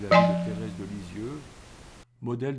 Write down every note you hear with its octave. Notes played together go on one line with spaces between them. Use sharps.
F3 D5 D#5 G#5 C6